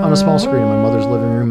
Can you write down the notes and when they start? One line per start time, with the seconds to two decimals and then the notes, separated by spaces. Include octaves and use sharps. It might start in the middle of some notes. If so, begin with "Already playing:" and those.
Already playing: G3
0.45 C#4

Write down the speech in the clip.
on a small screen in my mother's living room